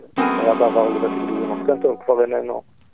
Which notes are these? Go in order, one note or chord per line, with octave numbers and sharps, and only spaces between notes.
F#2 G#3 A3 B3 C4 A#4 G#5 D#6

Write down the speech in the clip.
היה בעבר לדעתי בדיזנגוף סנטר, כבר איננו,